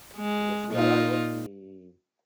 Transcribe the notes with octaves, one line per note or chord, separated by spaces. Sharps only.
G#3
A#2 D#4 F4